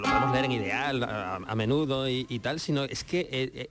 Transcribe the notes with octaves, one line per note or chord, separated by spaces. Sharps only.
C4 C#4 G#4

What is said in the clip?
lo podemos leer en Ideal a, a menudo y, y tal, sino es que eh,